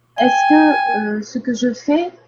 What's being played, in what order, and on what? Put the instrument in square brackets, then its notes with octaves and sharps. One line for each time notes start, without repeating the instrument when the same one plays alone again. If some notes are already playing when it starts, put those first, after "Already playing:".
[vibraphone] G5 [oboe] G#5